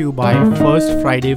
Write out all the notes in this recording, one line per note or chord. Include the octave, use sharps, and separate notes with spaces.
G3
C#3
A3
D#3
D#4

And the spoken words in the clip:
you by First Friday